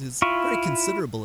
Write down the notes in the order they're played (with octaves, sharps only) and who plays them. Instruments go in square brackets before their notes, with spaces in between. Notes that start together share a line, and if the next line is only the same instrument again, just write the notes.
[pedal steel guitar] E4 F4 C#6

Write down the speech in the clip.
his very considerable